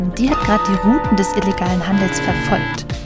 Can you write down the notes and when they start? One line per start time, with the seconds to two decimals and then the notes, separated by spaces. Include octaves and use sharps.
0.32 B4 A5 A#5 D#6
1.90 A#2 C#3 D4 E4 G#5